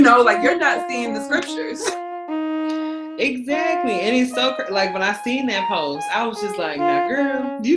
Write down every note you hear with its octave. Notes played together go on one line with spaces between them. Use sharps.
F4
F4
C#4
D#4
F4
D#4
F4
D#5
G#5
G#5
A#5
G#5
G#4
F4
C#4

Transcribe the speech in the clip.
know? Like you're not seeing the scriptures Exactly. And it's so like when I seen that post, I was just like, now girl, you